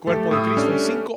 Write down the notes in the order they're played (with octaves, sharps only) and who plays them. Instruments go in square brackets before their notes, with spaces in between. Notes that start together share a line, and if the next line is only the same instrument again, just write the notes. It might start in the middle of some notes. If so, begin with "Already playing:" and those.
[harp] A3 [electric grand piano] G4 A4
[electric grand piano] A2 D#6 E6
G3 C#4 D4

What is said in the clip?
cuerpo de Cristo. Hay cinco